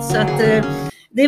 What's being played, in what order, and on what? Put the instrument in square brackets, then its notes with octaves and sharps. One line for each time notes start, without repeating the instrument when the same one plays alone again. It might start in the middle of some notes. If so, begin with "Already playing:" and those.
Already playing: [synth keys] C#3 [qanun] A#3
[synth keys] D3 [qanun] F#3
[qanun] G#4
[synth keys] D#3 [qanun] C#4
[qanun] C#4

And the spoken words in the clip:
så att ja. eh, det